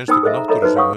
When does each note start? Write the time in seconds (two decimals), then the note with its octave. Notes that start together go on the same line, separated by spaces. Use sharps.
0.08 D#4 C5 G5 B5 D#6 E6
0.23 G#4 A4 C5 D#5 E5
0.37 A#5
0.48 A4 C#5 D#5 E5 A#5 B5
0.62 D#4 F#4 B4 C5
0.76 C#5 F5 F#5 C#6 D#6